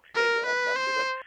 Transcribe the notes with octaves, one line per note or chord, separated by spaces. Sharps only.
A#4
B4
C5